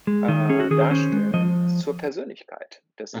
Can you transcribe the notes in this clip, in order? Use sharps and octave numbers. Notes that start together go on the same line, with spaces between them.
G#3
D#3
C#4 G#4
F#4
D#3 G#4
C5
C#4
G#3
F3 D#5